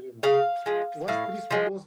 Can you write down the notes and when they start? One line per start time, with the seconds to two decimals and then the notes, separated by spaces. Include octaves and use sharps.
0.23 C#3 F5
0.66 F3 G#3
1.08 A2 F5
1.51 F3 G#3